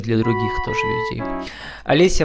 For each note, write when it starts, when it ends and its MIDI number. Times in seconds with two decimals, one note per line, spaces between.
0.23 0.64 66
0.23 0.64 83
0.67 1.09 69
0.67 1.09 83
1.19 1.43 54
1.19 1.43 61
1.19 1.43 63
1.19 1.43 64